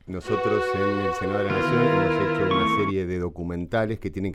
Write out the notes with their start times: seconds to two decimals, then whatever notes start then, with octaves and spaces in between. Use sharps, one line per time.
0.25 F#4 B4
1.50 D#3 B3 E4 F4 A#4 F5
2.51 A3 C4 C#6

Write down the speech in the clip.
Nosotros en el Senado de la Nación hemos hecho una serie de documentales que tienen